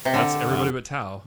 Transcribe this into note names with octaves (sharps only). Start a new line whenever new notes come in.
C3
D3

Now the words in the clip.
That's everybody but Tau.